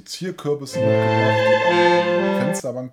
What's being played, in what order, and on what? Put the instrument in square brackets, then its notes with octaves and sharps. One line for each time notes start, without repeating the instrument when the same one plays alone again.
[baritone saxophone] A2 [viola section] C5 A5
[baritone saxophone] F3
G3